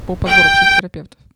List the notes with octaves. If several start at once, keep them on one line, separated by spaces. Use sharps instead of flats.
G5